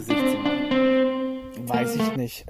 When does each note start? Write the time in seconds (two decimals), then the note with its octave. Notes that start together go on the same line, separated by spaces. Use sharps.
0.10 D4
0.20 C4
0.46 D4
0.71 C4
1.74 A#3
2.00 A3